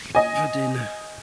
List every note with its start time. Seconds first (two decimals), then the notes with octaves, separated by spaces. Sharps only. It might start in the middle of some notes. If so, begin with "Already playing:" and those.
0.15 D#5 G#5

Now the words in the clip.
Für den.